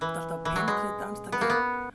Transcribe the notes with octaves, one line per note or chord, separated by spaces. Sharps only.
E3
E3
F#3
G#3
B3
A#3
B3